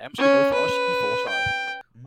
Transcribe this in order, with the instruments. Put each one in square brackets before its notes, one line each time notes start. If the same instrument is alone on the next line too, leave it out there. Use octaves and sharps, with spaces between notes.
[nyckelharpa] C#4
B4
G5